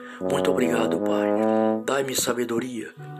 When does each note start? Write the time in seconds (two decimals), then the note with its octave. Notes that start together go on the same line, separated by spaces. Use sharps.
0.21 F#2
0.60 E2
0.98 G#2
1.38 A2